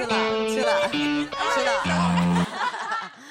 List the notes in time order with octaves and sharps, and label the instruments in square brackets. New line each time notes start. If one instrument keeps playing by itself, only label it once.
[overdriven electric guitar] A3
D5
D3
C#5
F2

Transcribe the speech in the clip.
Chill out, chill out, chill out.